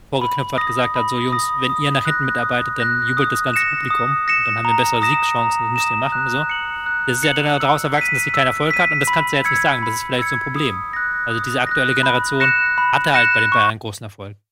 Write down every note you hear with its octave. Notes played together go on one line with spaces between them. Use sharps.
B5
D#6 A#6
B5
D#6 A#6
D#6
F#6 A#6
D#6
F#6 A#6
D#6
A#6 C#7 E7
D#6
A#6 C#7 E7
A#5
D#6 A#6 E7
A#5
D#6 A#6 E7
F#6
C#7 F#7
F#6
C#7 F#7
E6
B6 D#7
E6
B6 D#7
B5
E6 G#6 C#7
B5
E6 G#6 C#7
D#6
F#6 A#6
D#6
F#6 A#6
B5
F#6 A#6 C#7 E7
B5
F#6 A#6 C#7 E7
C#6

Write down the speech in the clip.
vorgeknüpft hat, gesagt hat, so Jungs, wenn ihr nach hinten mitarbeitet, dann jubelt das ganze Publikum und dann haben wir bessere Siegschancen, das müsst ihr machen. So. Das ist ja dann daraus erwachsen, dass sie keinen Erfolg hat und das kannst du ja jetzt nicht sagen. Das ist vielleicht so ein Problem. Also diese aktuelle Generation hatte halt bei den Bayern großen Erfolg.